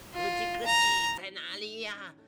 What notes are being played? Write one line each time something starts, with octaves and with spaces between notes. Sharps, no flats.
F4
A#5